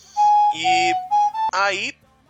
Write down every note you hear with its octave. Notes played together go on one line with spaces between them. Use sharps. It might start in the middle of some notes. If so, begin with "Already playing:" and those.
G#5
F#5
G#5
A5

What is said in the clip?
E aí